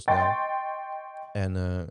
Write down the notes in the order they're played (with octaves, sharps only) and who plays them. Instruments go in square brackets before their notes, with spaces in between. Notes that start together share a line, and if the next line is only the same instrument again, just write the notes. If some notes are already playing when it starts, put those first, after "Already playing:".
[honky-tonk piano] D#5 G5 C6 C#6 A6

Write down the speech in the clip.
snel. En eh,